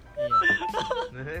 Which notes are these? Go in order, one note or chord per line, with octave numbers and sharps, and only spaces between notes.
D5
E6
A6
A5
A5
B4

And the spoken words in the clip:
iya Nah,